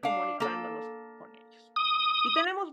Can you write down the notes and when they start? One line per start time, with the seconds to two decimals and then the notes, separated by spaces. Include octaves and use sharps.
0.03 D4 F5
0.40 A#3 A4
1.76 D#6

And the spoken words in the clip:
comunicándonos con ellos. Y tenemos